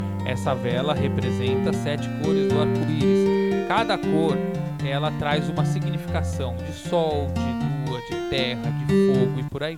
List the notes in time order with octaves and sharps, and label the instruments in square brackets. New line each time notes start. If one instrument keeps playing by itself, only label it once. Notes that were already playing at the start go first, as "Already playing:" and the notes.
Already playing: [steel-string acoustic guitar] G2 F3
A#4
C4
F3
G2
G3
A#2
A#2
C4
G3
A#2
D4
G3
A#4
F4
D4
G3
F3
D3
D3
A#3
F3
D3
F3
F2
F2
D4
F3
F2
A#3
D3
A#4
F4
A#3
D3
G3
D3